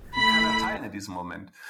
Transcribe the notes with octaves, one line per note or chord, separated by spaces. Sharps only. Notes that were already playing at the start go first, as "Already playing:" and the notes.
A3 E4 B5